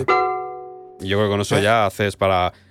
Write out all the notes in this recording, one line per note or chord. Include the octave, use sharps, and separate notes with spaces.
F#4 G#4 B4 F#5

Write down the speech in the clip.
sí. Y yo creo que con eso ¿Eh? ya haces para,